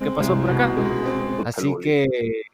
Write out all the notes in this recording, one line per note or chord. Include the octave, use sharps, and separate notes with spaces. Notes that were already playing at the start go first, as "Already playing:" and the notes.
Already playing: G#3 C4
C2
B2
G#3
C4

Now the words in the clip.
que pasó por acá. Así que